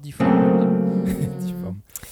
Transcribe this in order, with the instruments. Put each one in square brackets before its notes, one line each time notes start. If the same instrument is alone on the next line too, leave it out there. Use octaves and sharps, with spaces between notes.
[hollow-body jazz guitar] C#3 F#3 A3 A#3 C4